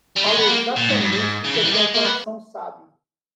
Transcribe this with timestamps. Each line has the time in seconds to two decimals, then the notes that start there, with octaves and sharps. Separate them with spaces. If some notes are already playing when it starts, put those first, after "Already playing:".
0.17 G3
0.27 G#3
0.38 B3
0.47 A#3
0.76 A#2
0.89 G#2
1.01 G2
1.12 G#2
1.45 C#3
1.55 E3
1.65 G3
1.75 G#3
1.95 A#3
2.05 B3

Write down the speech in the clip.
fala exatamente do que é ter um coração sábio.